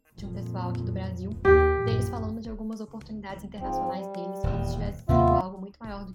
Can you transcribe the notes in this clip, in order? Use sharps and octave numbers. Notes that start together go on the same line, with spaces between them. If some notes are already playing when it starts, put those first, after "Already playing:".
F2 A#2
D#2 G4
A#1 F#2
G#2 F3 C4
G3
D#1 E2
D#2 C3 A#3 B3 F4 E5